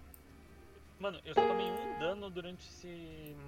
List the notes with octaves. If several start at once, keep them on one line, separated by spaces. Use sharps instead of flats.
A#3 G#4